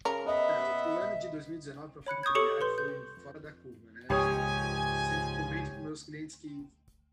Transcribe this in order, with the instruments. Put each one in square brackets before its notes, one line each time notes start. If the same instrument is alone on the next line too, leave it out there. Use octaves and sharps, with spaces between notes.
[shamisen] C#3 A#4 A#5
[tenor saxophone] B3 [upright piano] D#5 [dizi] E5
[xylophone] C#5 B5 F#6 C#7
C#6 D#6 G6 G#6
G4 A4 C#5 C#6 C#7
B4 C6 G6
G6
[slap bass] C#2 G#2 [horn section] F3 G#5 [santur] G4 C#5 D#6